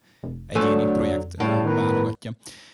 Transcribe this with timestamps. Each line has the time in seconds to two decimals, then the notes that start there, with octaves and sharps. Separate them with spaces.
0.23 F1
0.55 D3 F3 F#3 A3 A4 G#5
0.97 F2
1.40 A2 C#3 G3 A5
1.64 D#3 B3 A#4 B4